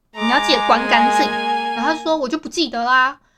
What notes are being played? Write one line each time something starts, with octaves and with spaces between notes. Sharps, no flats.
G#3 A#5 D6
A#3 G#5